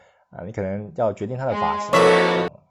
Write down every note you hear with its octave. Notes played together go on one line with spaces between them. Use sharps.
G#3
F2 A#3 E4 F#4 A4 B4 C#5 E5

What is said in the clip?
啊，你可能要决定他的发型啊，